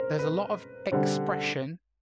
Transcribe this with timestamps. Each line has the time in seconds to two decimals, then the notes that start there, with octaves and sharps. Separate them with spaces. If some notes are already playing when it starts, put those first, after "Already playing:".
Already playing: A#4 C5
0.19 B4
0.92 D3 G3 C5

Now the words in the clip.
There's a lot of expression,